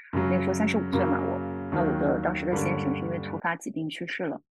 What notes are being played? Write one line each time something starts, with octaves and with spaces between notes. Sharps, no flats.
F#2 C#3 F#3
F#2 C#3 F#3 A#3
D#2 D#3 F#3
G2 D3 G3 A#3 C#4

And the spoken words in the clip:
那个时候三十五岁嘛，我那我的当时的先生是因为突发疾病去世了，